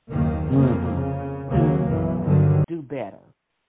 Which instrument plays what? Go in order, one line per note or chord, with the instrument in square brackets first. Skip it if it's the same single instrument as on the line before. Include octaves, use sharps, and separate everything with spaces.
[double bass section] F#1 D#2 D#3 A#3
F2 C#3 A#3
C#3
D#2 C#3 F#3 A#3
B1 F#2 E3
G2 D3 D#3 F#3